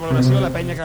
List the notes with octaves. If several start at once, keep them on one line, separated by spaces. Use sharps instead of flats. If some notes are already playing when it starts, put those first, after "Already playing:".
C3
B2
C3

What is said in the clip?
valoració. La penya que